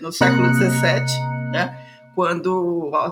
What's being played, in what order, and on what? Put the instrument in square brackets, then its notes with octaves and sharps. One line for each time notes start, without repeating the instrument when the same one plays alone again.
[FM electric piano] C3 A#3 D#5 A#5 F#6 C#7